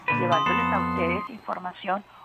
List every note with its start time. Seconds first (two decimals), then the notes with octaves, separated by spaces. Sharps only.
0.08 A#2 D3 B4
0.32 C#3 C6 D#6
0.46 F2 B3 A4 C7